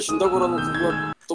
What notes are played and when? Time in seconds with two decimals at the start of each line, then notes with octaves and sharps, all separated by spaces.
0.09 G#3 D#6
0.25 E6
0.34 B2
0.42 E6
0.57 D#3 G6
0.75 G#6
0.83 G#3
0.90 E6